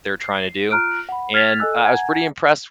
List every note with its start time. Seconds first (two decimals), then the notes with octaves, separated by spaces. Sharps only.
0.21 C7
0.71 F4 A#5 F6 F#6 D7
1.09 F#5 B5
1.34 F6 G#6 A6 B6 F7
1.59 A4 D#5 G#5 E6 F#6
1.85 F#5 G#5 A#5 G#6